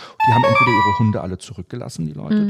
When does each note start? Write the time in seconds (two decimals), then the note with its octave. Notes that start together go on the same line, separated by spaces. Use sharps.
0.20 A5
0.32 A#5
0.44 C#5
0.55 D6
0.67 B5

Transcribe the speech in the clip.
Die haben entweder ihre Hunde alle zurückgelassen, die Leute mhm.